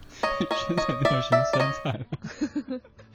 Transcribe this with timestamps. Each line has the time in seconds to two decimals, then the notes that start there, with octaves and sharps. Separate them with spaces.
0.23 C#5 D#5
0.51 C#5 D#5
0.78 C#5 D#5
1.05 D5 E5
1.32 D5 E5
1.53 D5
1.60 C#5 D#5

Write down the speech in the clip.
山菜都要生酸菜了。